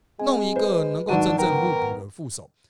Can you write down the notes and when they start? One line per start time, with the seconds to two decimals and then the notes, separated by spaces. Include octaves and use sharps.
0.19 G#3 C4 G#5
0.56 B4 C5
1.09 G#1 F#3 D4 F#4 D#7
1.38 B3 A#4 G5